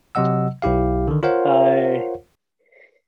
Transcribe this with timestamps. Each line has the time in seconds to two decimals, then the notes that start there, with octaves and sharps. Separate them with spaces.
0.15 C3 F#3 D#5 F#5 E6
0.62 B1 E4 G4 F5
1.08 D3 D#3
1.23 F4 A#4 C5 C#5 F5 F#5